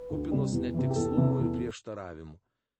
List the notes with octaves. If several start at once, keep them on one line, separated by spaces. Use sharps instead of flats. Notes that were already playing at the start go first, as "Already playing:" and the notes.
Already playing: B4
D2
C3 G3
E2
C3 E3
G4
E2 A4
C3 E3
E2